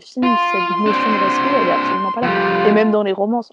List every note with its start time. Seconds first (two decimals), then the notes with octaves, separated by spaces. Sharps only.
0.23 F4 C6
0.86 C4 D4
2.23 F2 G3 F4